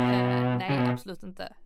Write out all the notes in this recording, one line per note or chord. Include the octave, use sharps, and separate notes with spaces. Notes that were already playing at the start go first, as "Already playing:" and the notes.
Already playing: B2
C#3
B2